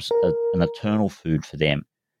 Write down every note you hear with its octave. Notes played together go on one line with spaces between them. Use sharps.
A#4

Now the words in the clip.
a, an eternal food for them.